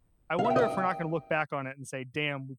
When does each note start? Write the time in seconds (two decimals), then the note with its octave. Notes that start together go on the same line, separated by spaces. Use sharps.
0.39 F5
0.44 E5
0.50 G5
0.56 D#5
0.62 G5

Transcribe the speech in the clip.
I wonder if we're not going to look back on it and say, damn, we